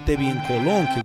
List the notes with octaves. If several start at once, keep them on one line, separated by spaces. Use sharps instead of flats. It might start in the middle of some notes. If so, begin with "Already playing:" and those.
Already playing: D3
G5
C3 G5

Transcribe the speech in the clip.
teve em Colón, que eu